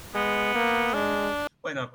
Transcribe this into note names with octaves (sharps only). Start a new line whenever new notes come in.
G#3 B3
A#3
G#3 D4